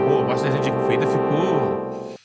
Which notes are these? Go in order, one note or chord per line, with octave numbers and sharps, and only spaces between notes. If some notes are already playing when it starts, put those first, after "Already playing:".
Already playing: C2 B2 A3 C4 G4
G4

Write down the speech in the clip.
Pô, o Márcio Rezende de feita ficou...